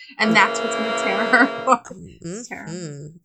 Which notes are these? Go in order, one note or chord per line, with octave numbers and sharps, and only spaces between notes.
C#3 E3 A#3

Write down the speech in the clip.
and that's what's gonna tear her. apart. Mhm.